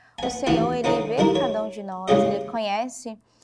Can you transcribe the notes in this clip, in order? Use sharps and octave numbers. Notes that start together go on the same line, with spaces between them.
B3 G#5
A1 D2 B3 E4 G4 G#5
D3 D#3 C4 C#4 D#4 E4
D3 D#3 G3 E4 A#4
C#5
A2 C#3 G#3 C#4 G4 D#5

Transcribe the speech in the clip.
o Senhor, ele vê cada um de nós, ele conhece